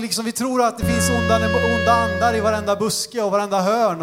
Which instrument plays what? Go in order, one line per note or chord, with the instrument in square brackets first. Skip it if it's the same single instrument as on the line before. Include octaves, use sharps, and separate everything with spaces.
[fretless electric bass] F2 [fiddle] C#5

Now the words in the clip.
liksom, vi tror att det finns onda, onda andar i varenda buske och varenda hörn.